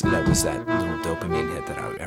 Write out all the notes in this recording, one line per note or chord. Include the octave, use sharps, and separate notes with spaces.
A#2 E4
A#2
A#2
A#2
A#2 E4
A#2
A#2
A#2
A#2 G4
A#2
A#2
A#2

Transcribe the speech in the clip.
that was that little dopamine hit that I, I